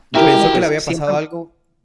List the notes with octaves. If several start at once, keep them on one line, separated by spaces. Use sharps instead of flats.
E4 F#4 G4 A#4 G5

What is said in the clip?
Yo ¿Pensó que pues le había pasado algo?